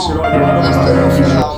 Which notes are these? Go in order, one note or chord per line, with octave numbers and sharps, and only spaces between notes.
F5
F2 C#3 D#5
F5
D#5
F2 C#3 F5
D#5
B4
F2 C#3 C#5
C#3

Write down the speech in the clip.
se lo ha llevado para repartirlo.